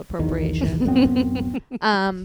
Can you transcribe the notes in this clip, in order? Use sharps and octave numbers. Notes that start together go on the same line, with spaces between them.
B1 E2 D#3
D1 F#2 B3 C4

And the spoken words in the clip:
appropriation, um,